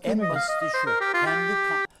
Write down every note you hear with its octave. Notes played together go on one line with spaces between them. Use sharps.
D#5
F5
D#5
D#5
C5
A#4
G4
F4
G4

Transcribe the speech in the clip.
En basiti şu. Kendi ka-